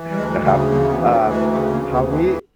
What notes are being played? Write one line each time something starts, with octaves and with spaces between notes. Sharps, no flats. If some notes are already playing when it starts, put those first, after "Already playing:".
Already playing: E3
G3
D2 G#3
C#3 A3
D2 A#3
B3
E3
B3
D2
G#3
C#3 A3
A#3
D2
B3
E3
C4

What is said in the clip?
นะครับค่ะเอ่อคราวนี้